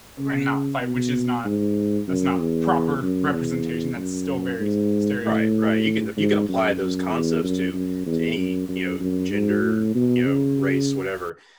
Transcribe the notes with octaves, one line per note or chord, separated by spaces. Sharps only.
C#3
B2
G#2
F#2
E2
F#2
E2
F#2
G#2
A2
G#2
F#2
F#2
E2
F#2
F#2
E2
F#2
F#2
F#2
G#2
A2
B2
C#3